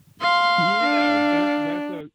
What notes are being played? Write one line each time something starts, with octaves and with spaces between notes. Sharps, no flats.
F5 C6
D4